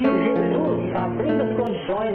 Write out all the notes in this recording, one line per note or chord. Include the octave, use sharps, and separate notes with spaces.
A3 C#4
F3
A#2
A#2
A3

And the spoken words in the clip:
Jesus abrindo as condições